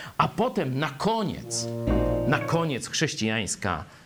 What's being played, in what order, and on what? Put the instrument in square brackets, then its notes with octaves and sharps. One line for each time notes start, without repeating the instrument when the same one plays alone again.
[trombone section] A#2
[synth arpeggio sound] A1 F#4 [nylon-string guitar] F3 C4 D#4
[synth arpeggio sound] C#5